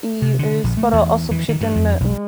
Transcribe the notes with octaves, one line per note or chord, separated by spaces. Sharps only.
C3
D3
A#1
A3
E2
E3
D#3
G2
F2
B1